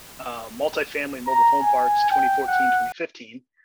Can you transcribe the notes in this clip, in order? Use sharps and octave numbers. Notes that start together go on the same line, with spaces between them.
A#5
G#5
G5
F#5